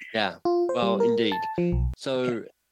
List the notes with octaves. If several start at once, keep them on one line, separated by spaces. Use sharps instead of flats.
F4
C5
G3
A#4
A5
F3
B1